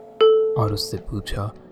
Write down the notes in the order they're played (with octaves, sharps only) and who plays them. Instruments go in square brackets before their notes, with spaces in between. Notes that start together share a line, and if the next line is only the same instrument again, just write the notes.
[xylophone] A4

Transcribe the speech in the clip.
और उससे पूछा